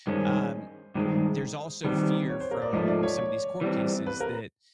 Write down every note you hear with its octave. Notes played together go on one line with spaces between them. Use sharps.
G2 D#3 G#3 C#4 C5
G2 D#3 G#3 C5
D#3 G3 C4 B4
C#5
C5
A#4
D5
G#2 F3 A3 D#5
D5
C#5
C#5
E3 G3 C4
B4
A#4